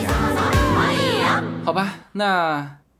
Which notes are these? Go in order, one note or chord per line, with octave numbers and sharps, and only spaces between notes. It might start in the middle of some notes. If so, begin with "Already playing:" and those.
Already playing: F#2
G3 D4
C4
A2 C4
D4
E3 C4
A2
E3 B3